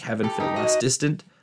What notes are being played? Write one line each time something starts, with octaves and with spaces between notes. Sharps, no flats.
G4 A4
D#4 G4
F#4 D#5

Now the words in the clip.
heaven feel less distant,